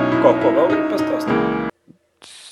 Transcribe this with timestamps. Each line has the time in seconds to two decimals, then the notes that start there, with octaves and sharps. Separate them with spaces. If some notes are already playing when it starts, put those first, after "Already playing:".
Already playing: B1 B2 F#3 C#4 D#4 E4
0.12 E4
0.41 E4
0.70 D#4
0.99 D#4
1.26 C#2 C#3 E3 G#3 A#3